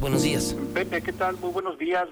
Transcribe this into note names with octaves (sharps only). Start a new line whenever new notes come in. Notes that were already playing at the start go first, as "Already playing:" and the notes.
G#2 F3 A#3 D4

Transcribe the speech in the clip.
Buenos días. Pepe, ¿qué tal? Muy buenos días.